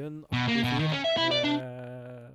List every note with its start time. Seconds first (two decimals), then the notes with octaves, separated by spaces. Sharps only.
0.33 B2
0.48 A#3
0.64 B2
0.79 D#3
0.92 C#4
1.04 E5
1.17 E4
1.31 D5
1.44 D4